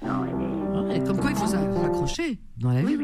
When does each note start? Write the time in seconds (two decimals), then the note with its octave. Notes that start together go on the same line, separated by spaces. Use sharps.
0.04 C3
0.32 C2
0.61 G3
0.90 C3
1.18 C2
1.47 G3
1.76 F3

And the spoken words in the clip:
Non, elle est. Ah ouais, comme quoi il faut s'a- s'accrocher dans la Oui, vie.